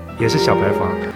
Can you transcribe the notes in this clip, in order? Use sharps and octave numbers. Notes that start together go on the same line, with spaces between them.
F3 G3 A#4
F3 G3
F3 G3
F#3 G#3
A#4